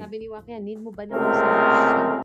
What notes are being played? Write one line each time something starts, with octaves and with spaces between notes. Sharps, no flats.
C#2 C3 A3 C4 G#4 A#4